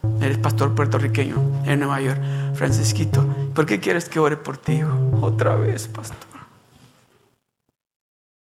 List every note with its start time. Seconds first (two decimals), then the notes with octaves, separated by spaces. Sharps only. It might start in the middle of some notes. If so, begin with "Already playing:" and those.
0.04 A2
1.36 C#3
2.70 A2
2.91 G#2
3.13 C#3
4.68 D#3
4.89 C3
5.12 A2